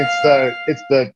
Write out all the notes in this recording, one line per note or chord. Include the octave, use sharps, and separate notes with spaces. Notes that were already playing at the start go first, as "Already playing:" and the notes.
Already playing: F5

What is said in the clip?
it's the it's the